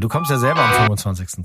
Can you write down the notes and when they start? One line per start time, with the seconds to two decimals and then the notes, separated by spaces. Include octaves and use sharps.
0.12 G#5 D6
0.43 C6
0.57 A4 B4 F#5 D6 D#6 G6
0.72 C3 F#4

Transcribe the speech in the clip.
du kommst ja selber am 25.